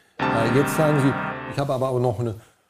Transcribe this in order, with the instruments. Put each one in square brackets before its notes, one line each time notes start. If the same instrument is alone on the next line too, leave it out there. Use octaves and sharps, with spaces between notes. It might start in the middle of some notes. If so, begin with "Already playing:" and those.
[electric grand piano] D2 C3 A5 [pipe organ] D#3 G3